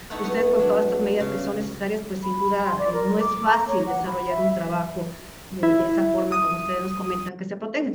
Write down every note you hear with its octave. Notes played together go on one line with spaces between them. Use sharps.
A3 D#4 E4 A4 C#5 F#5
B3 D#4 F#4
F#3 D4
C#3
B5
C6
D5
A#4
D6
A#5
C#5
F#5
B5
E5
E4
D#6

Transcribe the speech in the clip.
Ustedes con todas estas medidas que son necesarias, pues sin duda eh, no es fácil desarrollar un trabajo de, esa forma como ustedes nos comentan que se protegen.